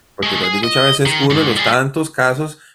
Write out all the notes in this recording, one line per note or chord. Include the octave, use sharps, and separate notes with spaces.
G#3 A3
G#4
D#5
D#3
C#2 G#2
G3 G#4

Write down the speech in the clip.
porque Rodrigo Chávez es uno de los tantos casos